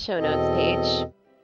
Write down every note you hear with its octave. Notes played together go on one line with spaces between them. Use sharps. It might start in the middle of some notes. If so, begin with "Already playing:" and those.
E2 B2 C4 A4 D#5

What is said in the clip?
show notes page.